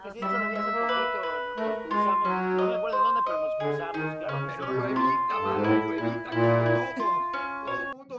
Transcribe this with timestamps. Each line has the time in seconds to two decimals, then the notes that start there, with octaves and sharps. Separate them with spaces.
0.21 G3 E5
0.38 G#3
0.55 G#3 E5
0.72 A#3
0.89 B4
1.23 B4
1.57 A3 A#4
1.91 G#3 F4
2.25 F#3 C#4
2.58 D#5
2.92 C5
3.26 D#5
3.60 D3 G#4
3.94 D#3 D#4
4.28 C#3 C#4
4.62 C3 C#4
4.72 B2
4.80 C3
4.96 F4
5.30 A4
5.39 G2
5.52 G#2
5.63 A2 E4
5.97 A#2 E4
6.32 A#2 E4
6.66 E4
7.00 F4
7.33 C#4
7.67 B2 C#5